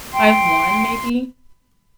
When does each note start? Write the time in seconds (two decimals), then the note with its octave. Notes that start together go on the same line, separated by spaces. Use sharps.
0.13 G5 C6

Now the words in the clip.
five one maybe.